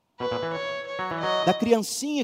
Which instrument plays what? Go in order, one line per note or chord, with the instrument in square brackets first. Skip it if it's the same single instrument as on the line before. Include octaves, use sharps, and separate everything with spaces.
[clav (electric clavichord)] B2 [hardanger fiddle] B4
[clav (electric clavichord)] A#2
E3
[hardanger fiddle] C#5
C#5
[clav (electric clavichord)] F#3
E3
[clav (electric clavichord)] F#3 [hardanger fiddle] D#5